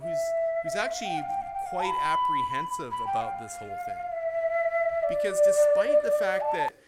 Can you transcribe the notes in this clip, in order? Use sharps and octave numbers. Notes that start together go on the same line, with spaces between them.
E5
F5
G5
F5
G5
F5
G5
F5
A5
B5
B5
G5
F5
E5
D5
A5